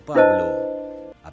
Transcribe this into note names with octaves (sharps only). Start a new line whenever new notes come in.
D4 E4 B4 C5 D#5 A5